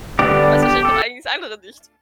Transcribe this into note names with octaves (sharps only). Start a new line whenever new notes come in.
D3 G3 B3 D4 G4
G4
A4